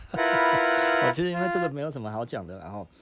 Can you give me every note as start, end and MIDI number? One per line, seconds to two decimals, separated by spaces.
0.17 1.10 64
0.17 1.10 65
0.17 1.10 70
0.17 1.10 71
0.17 1.10 78
1.33 1.66 65